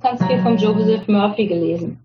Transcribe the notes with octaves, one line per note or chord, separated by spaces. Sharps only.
B1 F#3 C#5 A#5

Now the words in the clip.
ganz viel von Joseph Murphy gelesen.